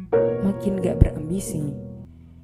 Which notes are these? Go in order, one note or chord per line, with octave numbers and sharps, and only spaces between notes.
B2 A#3 A#4 C#5
B2 A#3
B2 G3 A#3